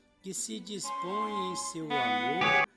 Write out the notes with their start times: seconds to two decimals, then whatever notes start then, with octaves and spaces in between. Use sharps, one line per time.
0.84 C#4 C6
1.90 B3 F#5
2.41 G4 G#4 B4 C#5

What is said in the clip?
que se dispõe em seu amor